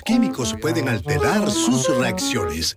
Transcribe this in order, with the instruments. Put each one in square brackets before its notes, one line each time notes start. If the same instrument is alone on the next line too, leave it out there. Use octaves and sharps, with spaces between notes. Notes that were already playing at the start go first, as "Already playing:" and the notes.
[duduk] C4
A3
A#2
D3
G#4
G#3
E4
C3
C5
F#3
C#4
G#4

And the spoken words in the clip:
químicos pueden alterar sus reacciones.